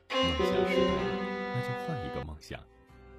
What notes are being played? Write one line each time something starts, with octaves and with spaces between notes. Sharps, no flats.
C4
F#3 B3
F#3
C4
F#3
G3 B3